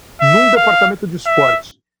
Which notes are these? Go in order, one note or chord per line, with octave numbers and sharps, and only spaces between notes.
E5
F5
E5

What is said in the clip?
num departamento de esporte